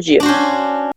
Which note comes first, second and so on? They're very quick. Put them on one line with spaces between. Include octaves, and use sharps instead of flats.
D4 F#4 C5 C#4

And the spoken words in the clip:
dia?